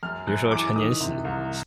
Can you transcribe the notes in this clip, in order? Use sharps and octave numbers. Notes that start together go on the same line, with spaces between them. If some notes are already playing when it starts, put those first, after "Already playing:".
F#2 F6
F#2 F#6
E3 D6
D#3 D#6
C3
C2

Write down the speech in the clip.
比如说陈年喜，